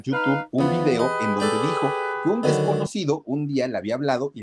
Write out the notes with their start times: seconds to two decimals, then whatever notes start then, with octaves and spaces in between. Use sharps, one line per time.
0.12 D#4 B4 F5
0.59 E2 F3 B3
0.99 G4 G#4 B4 D#5
1.40 A4 D5 G5
2.43 D3 D#3 F#3